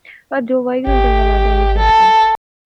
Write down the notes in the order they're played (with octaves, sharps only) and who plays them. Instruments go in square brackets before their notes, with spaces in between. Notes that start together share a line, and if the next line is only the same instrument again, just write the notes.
[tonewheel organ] G#1 [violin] G4
[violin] A4